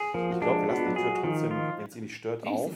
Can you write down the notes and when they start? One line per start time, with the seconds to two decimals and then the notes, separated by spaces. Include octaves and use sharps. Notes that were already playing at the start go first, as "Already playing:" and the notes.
Already playing: G#4
0.14 F3 A#3 A#4
0.31 F#4
0.42 G#3 D4 G#4
0.69 B3 F#4
0.77 F4
0.86 F#3 F#4
0.96 F#3 F#4 G#4
1.15 F#4
1.23 D#3 F3 F4
1.51 F4
1.59 D#4